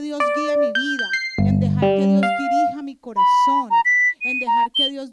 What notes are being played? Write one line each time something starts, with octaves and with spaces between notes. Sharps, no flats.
D5
G6
G6
C7
G1
G3
F5
B5
A#5
B6
D#7
A#5
G7